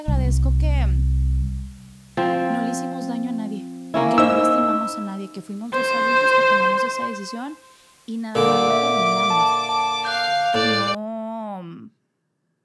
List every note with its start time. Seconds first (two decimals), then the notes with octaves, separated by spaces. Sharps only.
0.08 C2
2.17 F3 C4
3.94 A#3 C#4 E4
4.18 D#4 C5 D#5 E6
5.73 C5
8.35 A#2 D3 A4 D6
8.70 E5
9.30 A5
9.69 A5
10.05 F5 F#6 G6
10.54 A2 D5